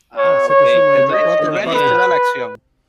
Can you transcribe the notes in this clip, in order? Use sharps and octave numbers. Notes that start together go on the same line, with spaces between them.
C#5
C#5
D#5
B4